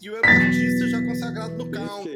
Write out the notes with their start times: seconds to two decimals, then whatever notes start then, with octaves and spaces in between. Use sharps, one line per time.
0.23 B6
0.28 E2 B2 F#3 A6